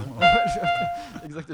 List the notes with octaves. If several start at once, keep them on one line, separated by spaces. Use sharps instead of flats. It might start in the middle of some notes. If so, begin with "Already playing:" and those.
F5
F5